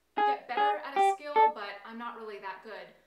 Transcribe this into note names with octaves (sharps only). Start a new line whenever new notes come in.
G#4
G#4
G4
A4